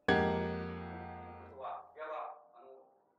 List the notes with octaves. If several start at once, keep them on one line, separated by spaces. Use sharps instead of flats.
F2 G#3 A#3 G4 F#5 G#6